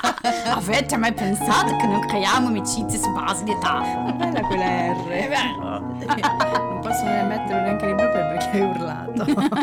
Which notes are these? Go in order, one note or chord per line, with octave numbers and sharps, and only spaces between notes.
A#3 F5
D2
D2
D3
D2 F#5
D3 G#5
D3 A#5
G#5
A#5
B3
A#5
B3 G#5
G#2
B3
G#2
B3 A#5
B3
F2 A#5
F#5
B3
G#5
B2
B2
B2 A#5
G#5
B2
F#5
D3 A#5
D3
F#2 B5
F#2
B2
A#3
B2 A#5
D#5
A#3 B5
D#2
F#5
B3
F5
B3 F#5
G#5
G#3
F5
D#2 D#5
D#5
B3
D#5
D#2 F5
B3 F#5
B2 G#5
B2
A#3